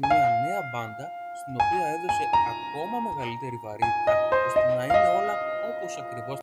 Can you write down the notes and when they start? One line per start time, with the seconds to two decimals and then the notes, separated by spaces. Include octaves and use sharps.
0.03 G#5
0.10 F5
1.60 G#5
2.09 G#5
2.33 A#5
3.82 G#5
4.07 D#5
4.32 C5
4.56 D#5
4.90 F5
4.94 D#5